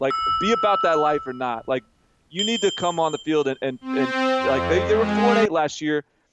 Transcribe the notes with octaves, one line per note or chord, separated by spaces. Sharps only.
E6
G7
C4
F2
G#3